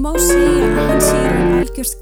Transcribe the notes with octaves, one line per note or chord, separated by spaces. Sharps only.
F3 C5
F3 C#5
D3
A3
D3 D5
F#3 D#5
D5
D3
F2
F3